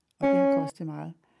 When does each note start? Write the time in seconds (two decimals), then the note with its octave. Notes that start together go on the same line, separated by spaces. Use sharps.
0.23 C#4